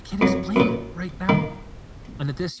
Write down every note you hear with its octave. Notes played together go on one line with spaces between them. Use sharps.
F2 F#3
F#2 A#2
D#3 A#3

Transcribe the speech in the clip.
can't explain right now. And at this,